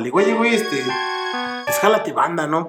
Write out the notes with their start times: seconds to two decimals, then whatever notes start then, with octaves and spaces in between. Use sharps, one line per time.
0.17 A3 D4 A#4 D5
0.52 F#4 C#6 G#6
0.89 G5 A5 C6
1.33 B3
1.67 D5 G#5 A5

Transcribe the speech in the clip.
Le digo, oye, güey, este. Pues jálate banda, ¿no?